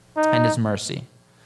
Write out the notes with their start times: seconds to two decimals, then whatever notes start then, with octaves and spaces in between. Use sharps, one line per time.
0.17 D#4